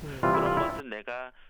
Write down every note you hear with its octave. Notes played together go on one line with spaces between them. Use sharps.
C3 E3 G3 F4
E4
F4
E4